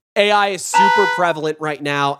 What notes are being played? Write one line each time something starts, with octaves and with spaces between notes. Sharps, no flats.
B4 A5 A#5